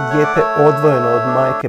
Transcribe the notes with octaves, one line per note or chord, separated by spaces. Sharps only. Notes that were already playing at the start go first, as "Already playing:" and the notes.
Already playing: A3 F#5
C#5
D5
A3 C#5 E5
A3
D4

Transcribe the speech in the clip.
dijete odvojeno od majke